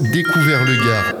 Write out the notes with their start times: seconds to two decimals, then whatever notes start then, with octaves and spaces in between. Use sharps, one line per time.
0.05 A#6
0.25 F6
0.40 C7
0.54 G#6
0.67 F7
0.79 D6
0.95 G#6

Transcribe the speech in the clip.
découvert le Gard